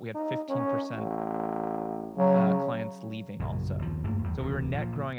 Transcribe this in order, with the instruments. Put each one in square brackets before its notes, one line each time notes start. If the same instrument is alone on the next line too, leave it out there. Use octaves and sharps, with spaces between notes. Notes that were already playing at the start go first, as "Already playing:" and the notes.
[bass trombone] D#4
C#4
A1
[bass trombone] C#3 [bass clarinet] F#3
[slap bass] A#1 F#2 C#3 F#3
D#2 F3
F1 G2 A3 A#3
E2 G3
E1 D2
A#2 F3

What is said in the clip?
we had 15% uh, clients leaving also. So we were net growing